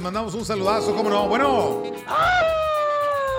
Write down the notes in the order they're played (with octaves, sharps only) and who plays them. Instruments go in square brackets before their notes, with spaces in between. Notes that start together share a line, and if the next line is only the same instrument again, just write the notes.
[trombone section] E2 G2 A#3 G#4